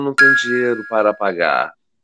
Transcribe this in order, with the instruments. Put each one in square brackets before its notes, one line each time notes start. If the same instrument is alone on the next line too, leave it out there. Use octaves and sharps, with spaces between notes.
[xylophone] F6 G#6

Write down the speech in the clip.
não tenho dinheiro para pagar.